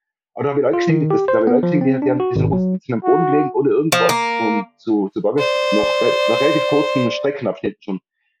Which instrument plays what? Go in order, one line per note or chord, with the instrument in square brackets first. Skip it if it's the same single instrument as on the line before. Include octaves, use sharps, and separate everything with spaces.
[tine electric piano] F4
D#3
G4
C5
B3
F3
C4
D4
F#4
G#1
F#3
[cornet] F#4
[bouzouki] F3
A#3
[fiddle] C5 [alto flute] D5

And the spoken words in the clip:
Aber da habe ich Leute gesehen, das, da ich Leute gesehen, die, die, haben, die, sind, die am Boden gelegen ohne irgendwas und zu, zu Tages noch, noch relativ kurzen Streckenabschnitten schon.